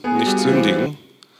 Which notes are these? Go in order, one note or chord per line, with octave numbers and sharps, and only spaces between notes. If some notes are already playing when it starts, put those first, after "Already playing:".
B3 G#4
F#4
G3 F#4
F4
E3 C4
C4